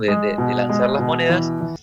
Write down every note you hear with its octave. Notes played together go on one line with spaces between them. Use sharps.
G#3
B2
G#3
B2
E3
E3